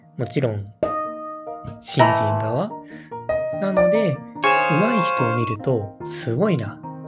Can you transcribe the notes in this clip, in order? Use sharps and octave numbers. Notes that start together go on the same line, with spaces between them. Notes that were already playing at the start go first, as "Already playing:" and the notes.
D#5
E3 A3 E4 A#5
D#5
D5
G#4 C5 C#5 F5 C#6 E7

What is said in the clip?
もちろん、新人側なので、上手い人を見ると、すごいな